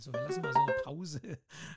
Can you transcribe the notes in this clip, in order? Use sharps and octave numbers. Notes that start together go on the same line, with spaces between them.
D5
F#4
A#4
A#5
C5